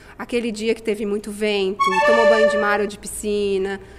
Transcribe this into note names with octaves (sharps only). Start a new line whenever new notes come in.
C#6
A5
D5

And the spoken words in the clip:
Aquele dia que teve muito vento, tomou banho de mar ou de piscina.